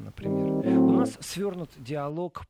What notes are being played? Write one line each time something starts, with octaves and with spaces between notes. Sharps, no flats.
D#3 G3 C4
A2 F#3 C4